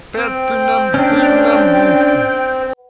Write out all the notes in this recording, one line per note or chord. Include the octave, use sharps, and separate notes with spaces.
C4 G5
C#4 D4